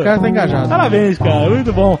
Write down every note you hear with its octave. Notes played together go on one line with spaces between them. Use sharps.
F#3
A#2 D#3
G#2 B2 D3
D1 G1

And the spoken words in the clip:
o cara tá engajado. Parabéns, cara. Muito bom.